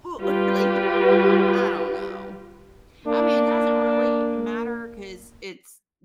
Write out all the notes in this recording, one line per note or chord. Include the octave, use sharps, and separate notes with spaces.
G3 F4 G4 B4
A#3 D4